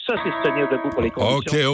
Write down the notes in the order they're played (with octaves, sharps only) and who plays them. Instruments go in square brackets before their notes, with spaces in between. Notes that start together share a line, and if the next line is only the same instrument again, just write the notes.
[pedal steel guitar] D#4 E4 C#5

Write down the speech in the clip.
Ça, c'est se tenir debout pour les conditions.